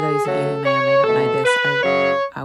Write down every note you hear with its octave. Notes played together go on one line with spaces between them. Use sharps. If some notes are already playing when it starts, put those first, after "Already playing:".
Already playing: G#4
C#3 F#3 A3 A4
C#5
B2 A3 A4
B4
F#2 C#3 F#3 C#5